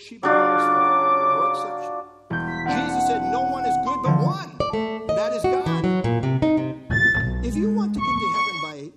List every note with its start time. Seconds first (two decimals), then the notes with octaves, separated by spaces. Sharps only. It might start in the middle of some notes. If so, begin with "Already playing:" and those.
0.23 C#3 F#3 D4 F4 D6
2.30 E1 G6
2.47 B6
2.66 A#3 C4 D4 F#5
3.86 C6
4.05 D3 E3 F3
4.60 D5
4.73 A3
5.09 D#5
5.44 F#4
5.66 E3
5.84 F#3
6.04 A#2
6.23 C3
6.42 D#4
6.57 C3
6.92 A6
7.21 B1
7.53 G#3
7.99 C#6
8.34 C#6